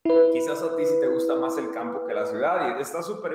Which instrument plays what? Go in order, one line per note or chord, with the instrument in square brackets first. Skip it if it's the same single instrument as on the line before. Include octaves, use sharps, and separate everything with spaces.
[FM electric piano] E4 B4